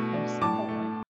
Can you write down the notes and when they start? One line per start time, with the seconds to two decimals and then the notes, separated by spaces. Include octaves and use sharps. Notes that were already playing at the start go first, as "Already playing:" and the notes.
Already playing: B2 A3
0.14 D4
0.41 A2 A5 D6
0.69 A3